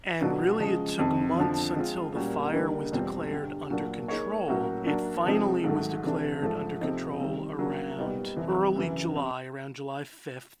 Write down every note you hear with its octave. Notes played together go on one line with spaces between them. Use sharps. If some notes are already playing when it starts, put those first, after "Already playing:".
B2 F#3 B3 D4 F4
C#3 F3 G#3
F2 C3 D#3
F2 D3 F3
G#3 C4 F4
A#2 G3 A#3 C#4 F#4
D3 G3 A#3 D#4
E2 B2 G3 C4 F4
G2 D3 G3
A#2 F#3 A#3 D4
A#3 D#4 G#4 C#5
A2 F#3 A#3 C#4 F#4
F#3 A#3 D4
C3 F3 G#3 C4 D#4
G#2 D#3 F#3 A3
C3 E3 A3 D4
G#2 F3 A3
C3 F3 A3 C4 D#4
D#3 G3 C4
C#3 F#3 A#3 D4
A#2 G3 B3 D#4
F2 C3 E3
F#2 C#3 E3
C3